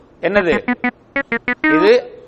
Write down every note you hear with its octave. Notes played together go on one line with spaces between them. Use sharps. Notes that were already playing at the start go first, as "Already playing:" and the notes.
G#3
G#3
B3
B3
C#4
A#3
B3
D#4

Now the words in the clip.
என்னது? இது